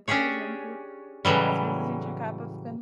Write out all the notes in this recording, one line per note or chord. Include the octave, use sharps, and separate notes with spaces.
C#4 D4 G4 G#4 C#5
A2 C#3 E3 F#3 G3